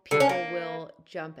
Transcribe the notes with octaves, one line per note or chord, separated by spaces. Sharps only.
D3
C#4
A#3